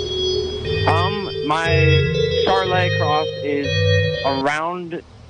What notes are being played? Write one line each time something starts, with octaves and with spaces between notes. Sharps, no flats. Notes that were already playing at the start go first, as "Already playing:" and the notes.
Already playing: F#4 G#4
G2 D#3 G4 A4
F2 C#3 E3 G#4 A#4
A4 B4
G#4 A#4
A#4 C5
G#2 D#3
G2 D#3 B4 C#5
C5 D5